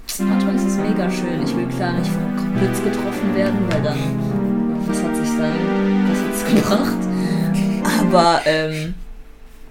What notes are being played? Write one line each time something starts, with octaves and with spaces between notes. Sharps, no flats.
G3 C4 F4
D#3 F#3 B3 D#4 G4
C3 F3 A#3 C#4
E3 G3 B3
B2 G#3 B3 E4 G4
A2 F#3 A#3 D4
C3 E3 G#3
D#3 G3 A#3
A#3 D#4 G4 A#4
G3 B3 D4 G4 A#4
G#3 B3 E4 G4 B4
C#3 F#3 A#3 D#4
E3 G3 A#3
F3 A#3 D4 G4 C5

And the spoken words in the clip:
manchmal ist es mega schön. Ich will klar nicht vom Blitz getroffen werden, weil dann. Was hat sich dann. Was hat es gebracht? Aber, ähm,